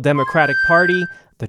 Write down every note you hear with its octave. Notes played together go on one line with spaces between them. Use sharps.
C6
G#6
G6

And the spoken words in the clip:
Democratic Party, the